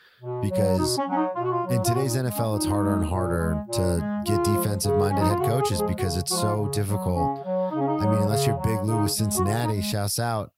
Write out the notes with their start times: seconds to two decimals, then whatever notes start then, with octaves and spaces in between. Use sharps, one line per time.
0.21 B2
0.50 F#3
0.78 B2 D#4
0.97 C#4
1.08 F#3 C#4
1.16 D#4
1.35 B2 F4
1.44 F#4
1.51 F4
1.65 F#3
1.84 F4
1.93 A#2 F#4
2.08 D#4
2.23 G#3
2.37 C#4
2.51 A#2 D#4
2.80 G#3
3.10 A#2
3.37 G#3
3.67 A#2
3.96 G#3
4.25 C#3 F4
4.54 F3 G#3
4.82 C#3
5.10 F3 G#3 C#4
5.20 D#4
5.31 F4
5.40 C#3 F#4
5.60 G#4
5.69 F3 G#3
5.78 G#4
5.98 C#3 F#4
6.27 F3 G#3 F#4
6.36 F4
6.56 C#3
6.85 F#3
7.14 C#3 C#4
7.42 F#3
7.71 C#3 D#4
7.79 C#4
7.87 D#4
8.01 F#3
8.29 C#3
8.57 F#3
8.87 C#3 D#4
9.15 G#3
9.36 F#4
9.44 C#3 F4
9.63 D#4
9.73 G#3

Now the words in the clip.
Because in today's NFL, it's harder and harder to get defensive minded head coaches because it's so difficult. I mean, unless you're Big Lou with Cincinnati, shouts out.